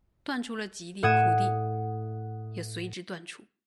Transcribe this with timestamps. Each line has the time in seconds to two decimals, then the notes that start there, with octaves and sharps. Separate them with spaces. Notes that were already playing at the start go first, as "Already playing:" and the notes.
1.03 A2 F#5 D#6 G#6 E7